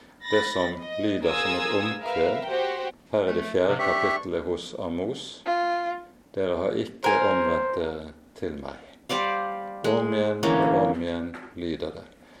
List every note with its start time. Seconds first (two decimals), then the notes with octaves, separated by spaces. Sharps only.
0.25 B5 A6 A#6
0.81 D#5
1.24 F4 G#4 A#4 D#6 E6 G#6
2.00 A#4 B4 E5 F5
2.45 F#4 G4 C5 G5
3.27 A3
3.67 C3
3.79 D4 G4 E5 C#6
5.46 F4
7.04 A#4 C5 G#5
9.09 G3 C5 D5 F5
9.84 G#3
10.43 D3 E3 A#3 C#4